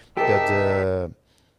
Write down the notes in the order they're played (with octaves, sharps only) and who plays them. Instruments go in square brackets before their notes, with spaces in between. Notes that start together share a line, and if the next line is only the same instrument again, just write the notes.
[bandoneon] C3 D#4 A5 [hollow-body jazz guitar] G4 [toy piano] G#4 A#4 [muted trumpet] E5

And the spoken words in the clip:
kad e,